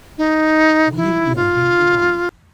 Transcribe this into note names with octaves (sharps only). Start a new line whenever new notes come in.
D#4
E4
F4